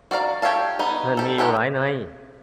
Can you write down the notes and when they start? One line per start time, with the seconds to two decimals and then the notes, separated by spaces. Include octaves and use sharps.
0.11 F#4 D5 F5 A#5
0.42 G4 C#5 E5 F5 A5
0.79 B3 D#4 D#5
1.17 G4 A4
1.38 G#3 G4 A4 F#5 A#5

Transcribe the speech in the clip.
นั่นมีอยู่หลายใน